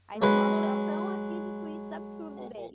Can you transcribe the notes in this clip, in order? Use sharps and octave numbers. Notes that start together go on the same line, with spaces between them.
F#3 G#3 B4